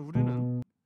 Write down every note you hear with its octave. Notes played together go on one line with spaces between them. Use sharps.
B2